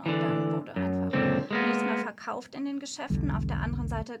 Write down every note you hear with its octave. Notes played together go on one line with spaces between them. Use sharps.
D3 E3
F#2
C#2 F#2 A#2 D3 C4
G#3 A#3 B3
B1 E2 D3 G3